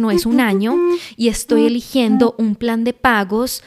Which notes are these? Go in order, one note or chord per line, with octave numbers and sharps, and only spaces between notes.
F4
D4
G4
F4
D4
C4